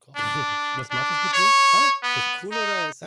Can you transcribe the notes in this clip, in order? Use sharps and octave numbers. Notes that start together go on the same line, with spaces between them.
D4
D4
C#5
B3
D#4